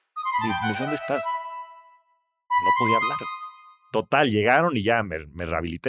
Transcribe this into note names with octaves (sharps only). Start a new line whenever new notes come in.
D#6
C6
B5
A5
G5
F#5
G5
D#5
E5
E5
E5
B5
B5
B5
C6
C6
D#6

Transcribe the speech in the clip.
Me dice, ¿dónde estás? No podía hablar. Güey. Total, llegaron y ya me, me, rehabilité.